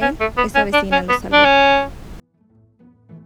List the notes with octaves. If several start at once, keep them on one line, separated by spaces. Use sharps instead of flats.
C#4
A3
B3
C#4
D4
C#4
B3
D4
C#4